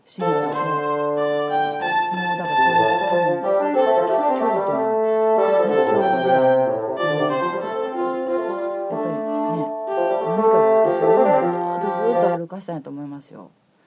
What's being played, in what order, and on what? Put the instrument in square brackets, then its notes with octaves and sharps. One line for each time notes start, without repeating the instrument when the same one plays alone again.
[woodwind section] F3 [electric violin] A4
[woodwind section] D3
D3
[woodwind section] D3 [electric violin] C5
[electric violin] D5
G5
[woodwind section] F3 [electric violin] A5
[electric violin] A5
A5
[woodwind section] C3
A2
A2
F3
G3
F3
F3
[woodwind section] G3 [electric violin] G4
[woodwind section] D4
[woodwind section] C4 [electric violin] A4
[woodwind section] A3
F3
[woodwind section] A3 [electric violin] G4
[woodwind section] D4
C4
A3
G3
A3
[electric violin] A4
[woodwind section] G3 [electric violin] A4
[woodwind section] G3
F3
[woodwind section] D3 [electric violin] A4
[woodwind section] C3
A2
C3
[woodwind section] A2 [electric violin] G5
[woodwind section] C3
C3
A2
A2
C3
[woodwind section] F3 [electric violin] D5
[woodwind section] D3
C3
[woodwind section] C3 [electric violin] C5
[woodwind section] F3
G3
[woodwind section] A3 [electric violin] A4
[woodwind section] C4
C4
[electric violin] F4
[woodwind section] C4 [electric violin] F4
[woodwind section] A3
G3
[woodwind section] A3 [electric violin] D4
[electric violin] D4
[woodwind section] A3
[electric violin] G4
[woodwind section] F3
G3
A3
A3
[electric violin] G4
[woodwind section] F3 [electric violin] G4
[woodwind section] A3
C4
D4
C4
F3
[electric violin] G4
[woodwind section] F3